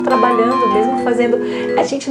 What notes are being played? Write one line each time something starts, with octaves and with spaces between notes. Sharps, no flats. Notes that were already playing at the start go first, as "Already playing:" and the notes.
Already playing: B3 F4
C6
D6
C6
G#3 B3 F4 G5
B4
G#4
G#3 B3 F4 B4
G#4
B4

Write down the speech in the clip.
trabalhando, mesmo fazendo. A gente